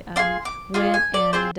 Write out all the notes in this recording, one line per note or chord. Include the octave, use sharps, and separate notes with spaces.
D4 F4 G#4 C6
D6
D4 F4 G#4 D#6
G#5
D5
C4 F4 G#4 C5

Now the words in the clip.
um, went and